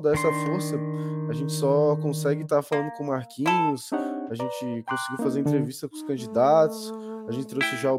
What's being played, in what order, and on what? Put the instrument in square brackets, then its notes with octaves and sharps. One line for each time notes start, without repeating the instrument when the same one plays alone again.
[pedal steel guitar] D#3 D4 C6
[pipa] A#3
E4 A4
[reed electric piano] C4 D4 D#4 G4 C#5 F#5
B4 D5 A#5
G5 A#5 C6 D6 F#6
A#3 C#4 D#4
D3 D4 A4
[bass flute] D#4
A3
[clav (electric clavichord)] E4 G5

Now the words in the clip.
dar essa força. A gente só consegue estar tá falando com o Marquinhos, a gente conseguiu fazer entrevista com os candidatos, a gente trouxe já o